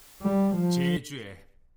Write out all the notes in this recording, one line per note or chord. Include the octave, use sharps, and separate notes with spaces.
G3
F3